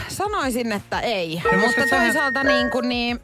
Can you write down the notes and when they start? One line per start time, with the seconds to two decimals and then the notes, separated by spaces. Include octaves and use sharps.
1.45 A#4 A5 A#6
2.44 C5 D5 C#6